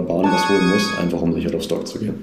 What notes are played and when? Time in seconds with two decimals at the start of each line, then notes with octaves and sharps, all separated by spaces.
0.24 D4 A5 C#6 D#6 G#6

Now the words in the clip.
Bahn was holen muss, einfach um sicher auf Stock zu gehen.